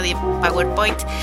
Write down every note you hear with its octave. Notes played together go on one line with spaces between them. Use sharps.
F#4
C5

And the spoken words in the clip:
de PowerPoint.